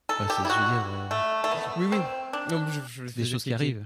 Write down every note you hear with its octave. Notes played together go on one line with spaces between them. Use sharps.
A4
G4
E4
F#4
A3
A3
B3
C4
D4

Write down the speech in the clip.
Bah, c'est, je veux dire, euh, Oui, oui. Non, je, je faisais choses qui arrivent.